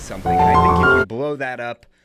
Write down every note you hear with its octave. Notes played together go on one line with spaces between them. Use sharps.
F2 F#5
F2 A5
F2 C6
F2 C#6
C3 F6